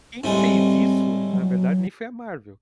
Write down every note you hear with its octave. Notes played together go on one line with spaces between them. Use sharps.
A2 G3 G#3 C4
F#3